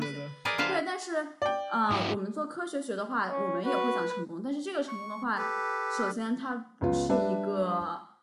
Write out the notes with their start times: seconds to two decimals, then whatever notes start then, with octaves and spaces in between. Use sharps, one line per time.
0.02 B4
0.45 G#4 A#4 B4 D5 D#5
0.58 D3 F4 B4 C5 F5
1.42 D5 G5
1.90 G#2 E4 F#4
3.30 C#4
3.65 F#4 B4
4.88 C#6
5.38 G4 A4 B4
6.81 C#2 B3 F4
7.09 G3 D4 G4 B4 E5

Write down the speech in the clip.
对对对对对。对，但是，嗯、呃，我们做科学学的话，我们也会讲成功，但是这个成功的话，首先它不是一个，